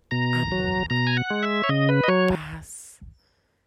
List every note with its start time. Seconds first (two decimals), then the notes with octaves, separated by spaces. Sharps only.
0.11 B2 A#5
0.52 F#3
0.90 B2 A#5
1.07 G#5
1.17 F#5
1.30 G#3
1.43 E5
1.64 C#5
1.69 C#3 D#5
1.89 B4
2.04 D#5
2.08 F#3 C#5